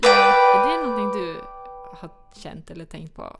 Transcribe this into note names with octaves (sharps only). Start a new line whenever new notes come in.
B4 D5 G5